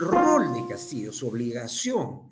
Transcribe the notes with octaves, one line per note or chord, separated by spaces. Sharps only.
F4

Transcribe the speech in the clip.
rol de Castillo, su obligación